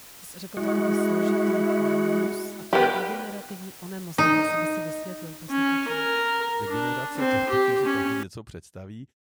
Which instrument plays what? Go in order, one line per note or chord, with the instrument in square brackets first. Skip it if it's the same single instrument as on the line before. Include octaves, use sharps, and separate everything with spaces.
[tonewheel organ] G#3 F#4 [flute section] E4 E5
[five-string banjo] B3 G4 [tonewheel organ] A#4 B4 G5 [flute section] G6
[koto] D#4
[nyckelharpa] C#4
A#4
D4
C4
G4
C#4